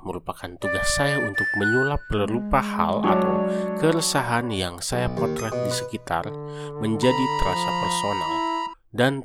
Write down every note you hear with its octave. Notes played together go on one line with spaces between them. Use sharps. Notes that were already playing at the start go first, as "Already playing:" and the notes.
D5
A6
F#6
G#3
F#3 D4 C#5
B1
D#2
D#6
B2
B4
D3
A#5 B5
F3
E4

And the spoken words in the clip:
merupakan tugas saya untuk menyulap berupa hal atau keresahan yang saya potret di sekitar menjadi terasa personal dan